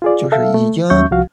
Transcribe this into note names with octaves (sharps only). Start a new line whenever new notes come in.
F4 G#4 D5
A4 E5 F5
A3
D#2 F#3 C#4 E5 C#6 G6
C2 F3 F#4 F5